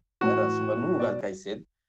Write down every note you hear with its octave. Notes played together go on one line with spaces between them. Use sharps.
A2 E3 F#4
B2 D5